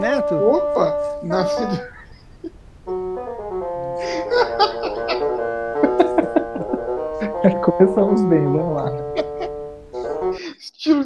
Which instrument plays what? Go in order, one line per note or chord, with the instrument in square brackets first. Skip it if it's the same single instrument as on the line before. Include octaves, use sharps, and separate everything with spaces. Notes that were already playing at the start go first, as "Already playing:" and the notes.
Already playing: [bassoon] D4
D#4
D4
B3
F#3
B3
A#3
G#3
F#3
F3
G#2
A#2
A#2
A#2
A#2
G#2
A#2
B2
D3
B2
A#2
D3
B2
A#2
G#2
B2
A#2
B2
D#3
F3
D#3
F3
F#3
F#3
F3
D#3
D3
B2
A#2
D3
D#3
F#3